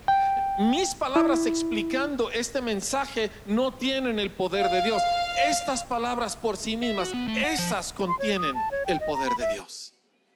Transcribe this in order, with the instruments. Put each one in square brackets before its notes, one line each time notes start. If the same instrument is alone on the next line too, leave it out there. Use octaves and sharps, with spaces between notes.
[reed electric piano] G5
E4
[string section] F5
[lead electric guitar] E5
F#4
B3
A3
F#5
F3
[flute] C6
C#5
D#6
A5
C#5
G5
D#5
A#5
B5
E5